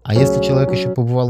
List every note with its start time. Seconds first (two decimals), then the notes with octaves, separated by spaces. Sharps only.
0.16 D2 C#3 F#3 C#4
0.68 F#3